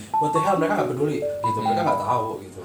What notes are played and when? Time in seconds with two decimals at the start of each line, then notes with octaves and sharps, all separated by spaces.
0.14 A5
0.35 C#6
0.57 D4
0.79 F#4
1.00 A4
1.22 D5
1.44 B5
1.65 G5
1.87 B5
2.09 B5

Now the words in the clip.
What the hell mereka nggak peduli, gitu. Mereka nggak tahu gitu.